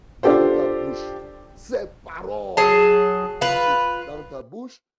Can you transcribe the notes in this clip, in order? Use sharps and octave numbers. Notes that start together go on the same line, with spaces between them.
D4 F4 G4 A4 C5
F#3 G#4 A5
F4 B4